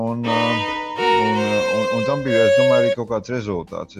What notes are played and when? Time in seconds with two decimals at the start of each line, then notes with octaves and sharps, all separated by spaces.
0.24 D#4 B4
0.97 F#4 A#4
1.34 C5
2.28 C#5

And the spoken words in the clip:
Un, uh, Un, un, un tam bija, domāju, arī kaut kāds rezultāts.